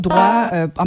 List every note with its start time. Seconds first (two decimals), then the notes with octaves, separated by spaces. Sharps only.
0.10 D#4
0.13 F#4
0.17 A#3
0.20 D4